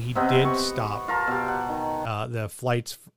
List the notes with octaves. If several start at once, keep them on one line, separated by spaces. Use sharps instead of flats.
C3 B3 C4 D#5
C#6
F4 A#4 A5
B2 G4
F#5
D#3